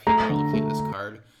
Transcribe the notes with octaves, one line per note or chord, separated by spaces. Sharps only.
A3 A#5
D3
A3